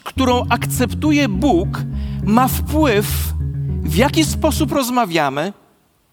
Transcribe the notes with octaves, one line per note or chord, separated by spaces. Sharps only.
F2 C#4
F2
C#3
C#3
F2
F2
C#3
C#3
C#2 B3
C#2
C#3 A#3
C#3
C#2 G#3
C#2
C#3 F#3
C#3
D#2 D#3
D#2
D#3
C#3
C#3
D#2
D#2
C#3
C#3
D#2 F#3
D#2
C#3
C#3
D#2 G#3
D#2
C#3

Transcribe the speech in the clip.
którą akceptuje Bóg, ma wpływ, w jaki sposób rozmawiamy,